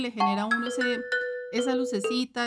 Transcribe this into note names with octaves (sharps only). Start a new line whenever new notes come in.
F#5 A5 C#6
E6 G#6
B4
F#6 A6
B4 F#6 A6
B4
A4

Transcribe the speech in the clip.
le genera a uno ese, esa lucecita,